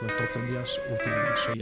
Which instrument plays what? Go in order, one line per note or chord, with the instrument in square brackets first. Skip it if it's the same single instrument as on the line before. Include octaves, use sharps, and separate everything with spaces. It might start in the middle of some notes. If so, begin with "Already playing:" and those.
Already playing: [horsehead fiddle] B4
[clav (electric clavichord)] D#4
[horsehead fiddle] C5
C#5
[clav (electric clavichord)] E4
[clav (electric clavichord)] D#4 [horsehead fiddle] D5
[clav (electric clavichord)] D4
C#4
C4